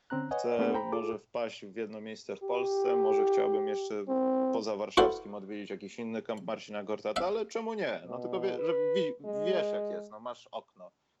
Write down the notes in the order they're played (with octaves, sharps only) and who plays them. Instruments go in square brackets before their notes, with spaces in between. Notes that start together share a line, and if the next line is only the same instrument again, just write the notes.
[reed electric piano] D3 C4 C#4 A#5 F#6
B4 C#5 D#5 F#5 G#5
A3 B3 D4 G#4 B4 F#5
C5 G5 A#5 B5
F4 G#4 A4 D6
[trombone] G4
C4
[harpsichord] E4 F#4 A4 B4 C5 F5
E5 F5
[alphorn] B2
B4
G#3